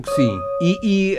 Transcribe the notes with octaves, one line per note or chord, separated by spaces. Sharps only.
C#5 D#6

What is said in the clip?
que sim. E, e